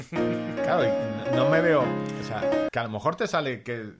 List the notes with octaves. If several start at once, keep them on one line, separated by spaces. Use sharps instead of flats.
A#2 F3 A#3 D#4
C#4
C#4
C#4
D#4
C#4
D#4
C#3 F3 G#3
C#4
D#4